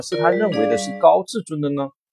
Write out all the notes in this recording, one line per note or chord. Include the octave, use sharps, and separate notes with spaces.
F4 A#4 D5
G3
D4 G#4 D5 F5
G3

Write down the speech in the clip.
是他认为的是高自尊的呢？